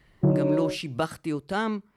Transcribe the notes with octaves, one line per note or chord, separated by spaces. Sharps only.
D3 F#3 D#4 E4 F#4 C#5